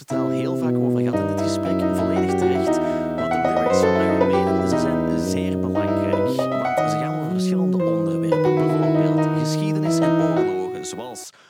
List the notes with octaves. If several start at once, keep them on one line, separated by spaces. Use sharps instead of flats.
C3 E4
B2
G2 D#4
E4
F#2 E4
D#4
E4
F#4
G4
F#4
E4
E2 D#4
E4
E5
F#5
D#5
D#5
B4
F#2 C5
A4
E4
D#4
B4
G4
E4
E4
E2 D#4
F#2
G2 D#4
E4
B4
C3
D#5
E5
F#5
D#3 D#5
F#3
E3 C5
D#3 B4
F#4
E4
E4
E4
D#4
D#4
E3 E4
D#4
E4
F#4